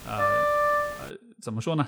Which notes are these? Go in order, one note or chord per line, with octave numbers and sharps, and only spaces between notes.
D5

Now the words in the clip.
呃呃，怎么说呢？